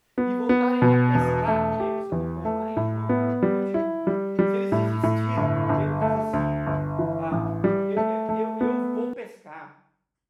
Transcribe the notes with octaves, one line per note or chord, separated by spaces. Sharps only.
B3
B3
B2
E1
A3
G4
E2
A3
A2
B3
G3
E4
G3
G3
A2
A2
G1
G1
A3
D2
G1
E3
A1
G3
A3
A3
B3